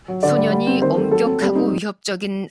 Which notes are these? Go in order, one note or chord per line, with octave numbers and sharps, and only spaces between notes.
F#3
D3 D5
G3
G3
C4
D#3 C5
A3
F#3 A4
C4
G3 G4
C4 D#4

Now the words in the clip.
소년이 엄격하고 위협적인